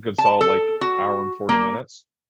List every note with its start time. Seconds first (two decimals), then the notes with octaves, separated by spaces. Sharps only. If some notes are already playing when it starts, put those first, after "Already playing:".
0.18 A5
0.41 A4
0.81 F#4
1.49 A#3